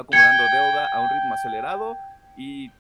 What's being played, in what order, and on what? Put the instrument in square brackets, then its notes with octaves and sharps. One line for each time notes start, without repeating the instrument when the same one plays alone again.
[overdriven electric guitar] G5 [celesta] G#6 C#7